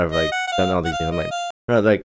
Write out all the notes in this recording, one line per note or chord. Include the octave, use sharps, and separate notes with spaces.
D#5
F#5
F#5
F5
F#5
F5
D#5
F5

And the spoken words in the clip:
I've like done all these things, I'm like, no, like